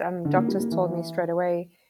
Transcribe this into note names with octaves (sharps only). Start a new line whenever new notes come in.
D3
A#3
G3
A#3
E3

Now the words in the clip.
Um, doctors told me straight away